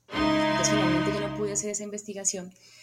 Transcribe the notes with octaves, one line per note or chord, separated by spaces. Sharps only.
C#2 D#4 E4 C6